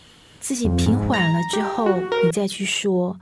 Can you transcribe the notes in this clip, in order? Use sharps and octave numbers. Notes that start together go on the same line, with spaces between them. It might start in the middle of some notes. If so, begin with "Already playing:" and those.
F2
G#2
A#5
G4
F#4
A#4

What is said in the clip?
自己平缓了之后，你再去说。